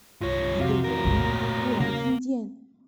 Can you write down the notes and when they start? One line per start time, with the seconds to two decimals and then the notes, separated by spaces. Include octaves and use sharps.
0.21 C2 G2 F4 C#5
0.60 F2 C3 F#4 F5
0.84 A2 A#4
1.05 G1 C#2
1.19 A#2
1.80 C#3 A#3